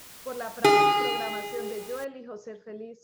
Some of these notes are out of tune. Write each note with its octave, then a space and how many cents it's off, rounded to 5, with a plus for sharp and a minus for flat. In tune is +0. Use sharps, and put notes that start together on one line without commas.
G#4 -25